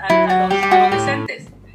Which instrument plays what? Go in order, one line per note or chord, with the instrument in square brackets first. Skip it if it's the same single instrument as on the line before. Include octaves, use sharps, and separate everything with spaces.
[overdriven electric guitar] F#3 [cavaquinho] E4
[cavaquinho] F#4
[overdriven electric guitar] G3 [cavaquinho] G4
[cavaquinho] G4
F#4
[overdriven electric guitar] A2 [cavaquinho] G4